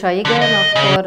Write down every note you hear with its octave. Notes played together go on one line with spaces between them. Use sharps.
D3
D#5
C#3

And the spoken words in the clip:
ha igen, akkor,